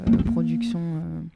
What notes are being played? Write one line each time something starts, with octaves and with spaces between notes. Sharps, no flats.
A#3
D4
C4
A#3